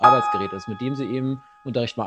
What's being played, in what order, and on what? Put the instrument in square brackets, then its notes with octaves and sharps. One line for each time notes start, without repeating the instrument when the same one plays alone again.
[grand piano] G#5 D#6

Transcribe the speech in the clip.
Arbeitsgerät ist, mit dem sie eben Unterricht mal